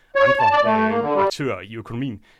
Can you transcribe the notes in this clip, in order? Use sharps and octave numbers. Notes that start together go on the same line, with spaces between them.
C#5
A5
D5
A3
A#3
D3
G3